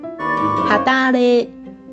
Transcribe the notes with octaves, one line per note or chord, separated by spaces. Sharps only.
D#2 B4 D5 C#6 A6
G#2 D6
F#1 F#2 C5 F5
C#5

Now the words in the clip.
働れ。